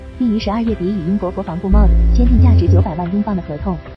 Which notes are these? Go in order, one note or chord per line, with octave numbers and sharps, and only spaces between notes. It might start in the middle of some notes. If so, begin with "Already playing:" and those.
A1
F2
F#2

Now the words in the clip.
并于十二月底与英国国防部 MOD 签订价值九百万英镑的合同。